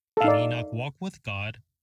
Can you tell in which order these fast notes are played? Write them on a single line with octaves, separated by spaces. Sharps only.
A4 F5 D#4 D5